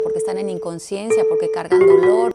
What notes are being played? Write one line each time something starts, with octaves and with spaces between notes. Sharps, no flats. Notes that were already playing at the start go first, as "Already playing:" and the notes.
Already playing: A4
A4
F#4
G4
F#4
F#4